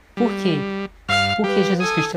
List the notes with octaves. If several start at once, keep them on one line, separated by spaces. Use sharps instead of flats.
G3
G2 F5 F6
G3 G4 B4
A4 G#5 D#6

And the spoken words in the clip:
Por quê? Porque Jesus Cristo